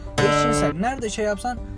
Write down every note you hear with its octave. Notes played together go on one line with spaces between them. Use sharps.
D3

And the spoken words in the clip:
eşcinsel. Nerede şey yapsan